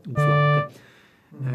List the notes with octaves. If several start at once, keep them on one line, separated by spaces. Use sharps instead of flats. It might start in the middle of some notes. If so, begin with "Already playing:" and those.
D3 D5